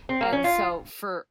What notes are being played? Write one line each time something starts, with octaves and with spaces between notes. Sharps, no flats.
C4
A#3
C#4
F4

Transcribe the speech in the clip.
and so for